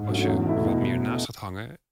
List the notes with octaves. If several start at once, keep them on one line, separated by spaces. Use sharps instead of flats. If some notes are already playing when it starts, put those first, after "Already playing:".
Already playing: G#2
F#3 A3 C#4
E2
B2 A3 E4
B2